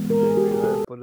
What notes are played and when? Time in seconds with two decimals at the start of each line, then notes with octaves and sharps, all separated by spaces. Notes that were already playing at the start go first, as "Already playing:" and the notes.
Already playing: E3 G#3 B3
0.10 A#4
0.23 G#4
0.37 G4
0.51 G#4
0.64 A4